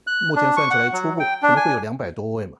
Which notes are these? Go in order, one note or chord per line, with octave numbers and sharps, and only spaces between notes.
F#6
D4
C#6
F#5
F#3
G5
D4
G#5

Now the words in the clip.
目前算起来初步可能会有两百多位嘛。